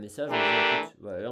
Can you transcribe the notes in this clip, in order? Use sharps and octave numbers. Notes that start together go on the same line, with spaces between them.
E3 A3 D4 G4 A#4